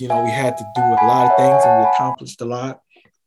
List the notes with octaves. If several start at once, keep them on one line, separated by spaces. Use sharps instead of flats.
E5 G#5
F#5 A5
G#5 B5
F#5 A5
C#5 E5
C#5 E5
E5 G#5
F#5 A5
G#5 B5